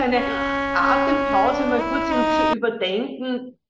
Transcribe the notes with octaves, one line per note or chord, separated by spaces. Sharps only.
C#4
C#4
D4
E4
D#4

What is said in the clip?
eine Atempause mal kurz, um zu überdenken,